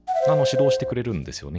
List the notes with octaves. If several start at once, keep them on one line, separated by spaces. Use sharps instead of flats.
F#5
E5
C5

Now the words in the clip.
あの指導してくれるんですよね。